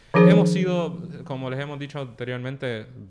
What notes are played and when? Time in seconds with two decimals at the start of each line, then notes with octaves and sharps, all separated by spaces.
0.14 D#3 F3 D4 G#4 C5 C#5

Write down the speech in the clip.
Hemos sido, como les hemos dicho anteriormente,